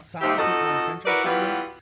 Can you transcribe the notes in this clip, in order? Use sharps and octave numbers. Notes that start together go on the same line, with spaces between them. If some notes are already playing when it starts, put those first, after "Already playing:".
D#2 C3 C4 G4 E5
F2 D#4 F#4 A4 D#5
E4 F#4 A#4 B4 D5
E3 F#3 G3 B3 F4